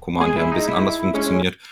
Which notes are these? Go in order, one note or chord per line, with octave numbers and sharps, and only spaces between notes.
G#3 G#4
E4
D#4
E4
G#3 C#4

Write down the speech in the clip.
Coman, der ein bisschen anders funktioniert.